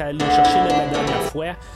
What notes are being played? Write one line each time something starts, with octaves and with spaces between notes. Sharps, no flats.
D2 D3 D4
E4
D4
E2 E3 A3
G3